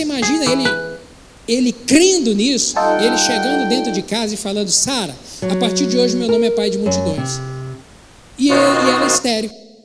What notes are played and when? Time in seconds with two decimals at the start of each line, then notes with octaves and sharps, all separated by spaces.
0.22 G#4
0.46 E3
0.65 B4
2.76 G3 D#4 F4 A4 F#5 G5
5.42 F#3
6.29 A#4
6.86 F#2
7.17 C3
8.50 B2 D#3 C4 D#4 F4 F#4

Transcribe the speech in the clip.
imagina ele ele crendo nisso, e ele chegando dentro de casa e falando: Sara, a partir de hoje meu nome é pai de multidões. E, e ela é estéreo.